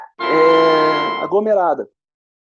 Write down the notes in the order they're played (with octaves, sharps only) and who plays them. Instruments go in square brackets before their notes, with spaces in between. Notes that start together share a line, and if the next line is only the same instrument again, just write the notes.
[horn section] F#2 A3 E4 F4 C6